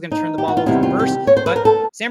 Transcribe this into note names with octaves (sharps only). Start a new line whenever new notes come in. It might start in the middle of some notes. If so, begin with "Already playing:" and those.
D#4
G4
F#4
F4
E2 C3 D#3 G3 E4
F4
G4
C#5
C5
B4
A#4
A4